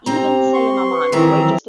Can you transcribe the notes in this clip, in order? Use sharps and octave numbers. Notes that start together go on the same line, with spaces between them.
C4 G4 A#5
C6 C#6
B4
D#3 E3 C4 E5 A#5
F#3